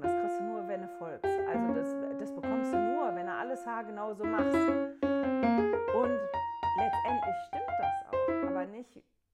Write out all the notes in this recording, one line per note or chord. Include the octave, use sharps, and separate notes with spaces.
F4
G4
G4
A#3
C#4
C4
F4
E4
C#4
E4
C#4
C#4
C4
A#3
G#4
A#4
C5
C#5
A#5
A#5
G5
A#5
G#5
F5
G5
F5
G5
C5
E4
C#4